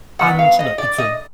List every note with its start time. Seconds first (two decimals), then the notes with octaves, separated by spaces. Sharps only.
0.19 G2 D#3 B3 F#5
0.39 F5
0.59 D#5
0.78 D5
0.98 D#5